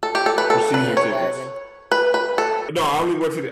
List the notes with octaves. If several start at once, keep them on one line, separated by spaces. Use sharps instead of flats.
A4
G4
A4
B4
A4
B4
C#5
B4
B4
A4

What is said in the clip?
for season tickets. No, I only went to the.